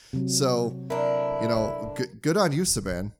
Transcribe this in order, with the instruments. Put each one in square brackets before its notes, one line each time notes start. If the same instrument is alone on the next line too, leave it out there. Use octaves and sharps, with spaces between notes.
[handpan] C3 F#3
[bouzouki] D3 D4 [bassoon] E4 [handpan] A#4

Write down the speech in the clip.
So, you know, g- good on you, Saban.